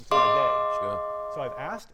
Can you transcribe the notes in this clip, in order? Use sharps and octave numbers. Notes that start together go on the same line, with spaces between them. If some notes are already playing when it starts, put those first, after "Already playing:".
G#4 D#5 F5 C6 D6